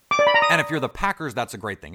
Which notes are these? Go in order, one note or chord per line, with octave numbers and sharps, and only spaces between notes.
D6
D5
B5
A#5
D#6